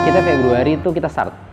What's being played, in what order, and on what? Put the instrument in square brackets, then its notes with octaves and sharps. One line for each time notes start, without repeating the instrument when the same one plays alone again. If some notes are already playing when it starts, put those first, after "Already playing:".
Already playing: [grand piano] F2 C#3 [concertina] F4
[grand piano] F3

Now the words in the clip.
Kita Februari tuh kita start.